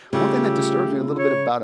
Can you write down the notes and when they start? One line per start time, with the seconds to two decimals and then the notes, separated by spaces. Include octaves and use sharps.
0.13 A2 C#3 G3 F4 G4 E6
1.19 C#5